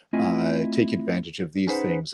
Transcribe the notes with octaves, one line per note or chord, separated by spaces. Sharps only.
A3 C4 E4 F4 D#5 G#5
C#4 D#4 G#4 B4 C5 F#5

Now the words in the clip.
uh, take advantage of these things.